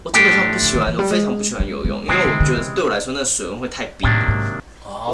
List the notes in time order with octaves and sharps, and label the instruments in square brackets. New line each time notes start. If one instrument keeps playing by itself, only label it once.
[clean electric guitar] A2 F3 A3 D4 G4
[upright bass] D3
D#3
E3
G3
G#3
G#3
G#3
[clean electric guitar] C3 E3 G#3 C4 [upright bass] D#3
[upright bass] D3
D3
C#3
[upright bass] A2 [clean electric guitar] C3 D#3 F#3 A#3 D4
[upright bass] G#2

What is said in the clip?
我基本上不喜欢，我非常不喜欢游泳，因为我觉得对我来说那个水温会太冰。哦。